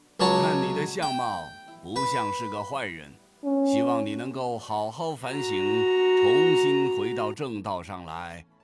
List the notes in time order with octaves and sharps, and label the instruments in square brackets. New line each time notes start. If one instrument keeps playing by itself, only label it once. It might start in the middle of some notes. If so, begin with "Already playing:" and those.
[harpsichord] C#2 F#3 C#5 A5
G5
B4
[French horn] C#4
[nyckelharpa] F#4 A#5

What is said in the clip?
看你的相貌。不像是个坏人，希望你能够好好反省，重新回到正道上来，